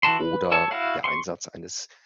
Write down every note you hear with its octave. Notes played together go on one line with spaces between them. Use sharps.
E3 F#4 A5 C6
B4
A4 C#5 A5
E4 F#4 F5 F#5
C6 C#6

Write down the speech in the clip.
Oder der Einsatz eines